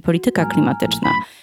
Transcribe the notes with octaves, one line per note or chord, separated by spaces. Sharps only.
F#4
G#2 F#3 A#3 G#5 A#5 F6
A#1 A2
F#2 A2 B5 C6